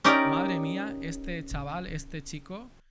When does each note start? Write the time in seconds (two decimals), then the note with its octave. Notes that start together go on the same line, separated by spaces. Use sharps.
0.04 C#4 D#4 G4 A#4 D5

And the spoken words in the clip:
madre mía, este chaval, este chico,